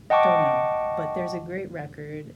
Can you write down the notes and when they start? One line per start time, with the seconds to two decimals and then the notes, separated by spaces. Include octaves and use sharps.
0.10 D#5 F#5 G5 A5 C#6 D6